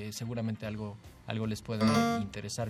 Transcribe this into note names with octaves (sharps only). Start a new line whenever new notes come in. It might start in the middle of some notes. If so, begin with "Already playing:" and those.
A2
D3
A#3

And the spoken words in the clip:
Seguramente algo, algo les puede interesar.